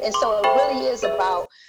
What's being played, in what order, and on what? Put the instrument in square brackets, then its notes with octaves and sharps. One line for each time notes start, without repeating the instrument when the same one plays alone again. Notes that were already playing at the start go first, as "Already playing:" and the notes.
Already playing: [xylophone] G#4 B4 E5 G5
C6 D6
A4 C5 E5 G5 B5 C#6
G#4 B4 E5